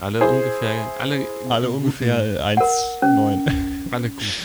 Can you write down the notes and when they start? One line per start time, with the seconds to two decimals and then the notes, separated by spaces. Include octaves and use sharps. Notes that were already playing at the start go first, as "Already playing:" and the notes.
0.21 E4 G#4 C5
2.57 A#4 F#5
3.02 C#4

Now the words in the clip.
Alle ungefähr, alle, Alle ungefähr 1,9. alle gut.